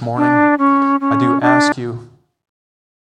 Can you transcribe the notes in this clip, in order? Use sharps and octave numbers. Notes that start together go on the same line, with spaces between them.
D4
C#4
C#4
D4